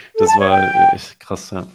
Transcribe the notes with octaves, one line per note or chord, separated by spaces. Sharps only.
A4
A5
C#5
G5